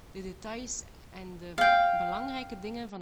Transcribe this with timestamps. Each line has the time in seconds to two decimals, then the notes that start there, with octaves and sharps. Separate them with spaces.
1.58 F5 G5